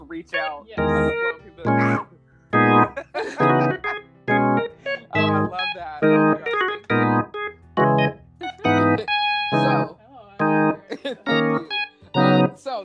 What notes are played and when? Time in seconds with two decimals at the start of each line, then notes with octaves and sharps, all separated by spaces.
0.34 C#5
0.77 E2 D#3 G#3 A#4
1.65 A#2 G#3 C#4
2.53 A#2 G#3 B3 D#4 G#4
3.40 C#3 E3 B3 D#4 G#4
3.50 F#4
3.71 F#4
3.84 G#4
4.28 B2 G#3 C#4 G#4
4.57 A#4
4.86 C#5
5.15 G#2 D#3 G#3 E5
5.59 G#5
6.02 D#3 G#3 D#4 A#4
6.46 A#4
6.53 G#4
6.61 F#4
6.68 G#4
6.90 A#2 G#3 B3 D#4 A#4
7.34 G#4
7.77 C#3 E3 G#3 F#4
7.99 D#5
8.43 F#5
8.64 G#2 E3 B3 D#4 F#5
9.08 G#5
9.52 C#3 E3 G#3 D#4
10.40 D#3 G#3 D#4
11.26 D#3 A#3 C#4 A#5
11.71 G#5
12.14 C#3 F#3 B3 D#4 A#5